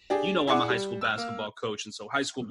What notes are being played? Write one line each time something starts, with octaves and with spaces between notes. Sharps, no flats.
D4 G4 G#4
E4 G#4 D5 F#5
G3
E6 F6
A#3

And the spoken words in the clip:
you know I'm a high school basketball coach, and so high school Mhm.